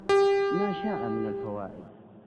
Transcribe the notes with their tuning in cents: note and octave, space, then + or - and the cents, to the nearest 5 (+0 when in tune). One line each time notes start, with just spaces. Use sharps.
G4 +20